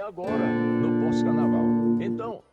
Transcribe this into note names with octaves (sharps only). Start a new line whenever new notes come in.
A#2 D3 C4